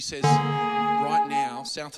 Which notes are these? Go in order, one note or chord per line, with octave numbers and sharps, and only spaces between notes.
D3 A#3 G#4 G#5